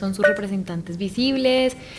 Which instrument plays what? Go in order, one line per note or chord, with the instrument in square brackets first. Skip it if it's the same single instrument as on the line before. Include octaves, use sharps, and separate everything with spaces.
[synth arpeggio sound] D5 F#6 A#6